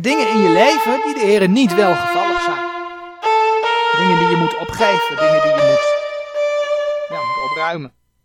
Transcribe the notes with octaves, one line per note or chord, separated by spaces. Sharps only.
A4
F4
A4
A#4
A#4
D#5
D5
D5
C6